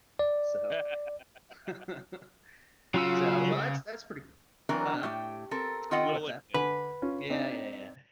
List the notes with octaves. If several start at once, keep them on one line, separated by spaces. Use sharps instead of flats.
D5
C#3 F#3 F4 E6
E3 F#3 C4 D4 A#4
A2 G4 G5
C4 A4 A#4
D#3 F4 A4 D#5 F#5 G5
D3 B4 G#5
C#4 F4
C4 D4 D#4